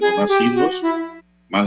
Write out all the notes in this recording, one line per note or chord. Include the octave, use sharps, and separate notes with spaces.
G#4
G4
F#4
E4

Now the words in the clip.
no nacidos. Más